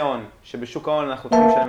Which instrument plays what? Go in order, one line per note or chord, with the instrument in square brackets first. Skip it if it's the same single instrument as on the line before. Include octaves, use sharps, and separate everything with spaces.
[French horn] A#3 [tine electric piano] B4 E5 A5